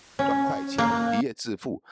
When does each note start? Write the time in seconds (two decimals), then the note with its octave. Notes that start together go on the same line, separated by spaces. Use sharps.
0.19 C#4
0.78 A#3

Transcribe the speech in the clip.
赚快钱，一夜致富。